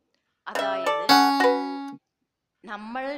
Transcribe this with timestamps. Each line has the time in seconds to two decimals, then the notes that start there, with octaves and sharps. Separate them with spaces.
0.55 C#3 E5
0.86 A4 D5
1.09 C#4 A4 F#5
1.40 F#4 B4